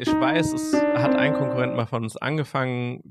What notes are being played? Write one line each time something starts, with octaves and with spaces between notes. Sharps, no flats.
D#4
D4
C4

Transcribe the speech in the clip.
Ich weiß, es hat ein Konkurrent mal von uns angefangen.